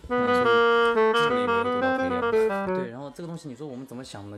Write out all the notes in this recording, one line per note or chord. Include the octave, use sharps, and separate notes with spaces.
B3
B3
A#3
A3
A#3
B3
A#3
B3
C4
C4
B3
A#3
A3
G3
F#3